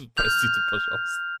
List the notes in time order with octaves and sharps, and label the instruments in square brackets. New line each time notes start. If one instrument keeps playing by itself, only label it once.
[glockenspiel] F6 G6 F7